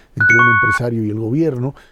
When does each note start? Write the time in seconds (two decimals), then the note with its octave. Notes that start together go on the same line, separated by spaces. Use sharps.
0.21 F#6
0.30 C#7
0.39 C#6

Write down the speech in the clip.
entre un empresario y el gobierno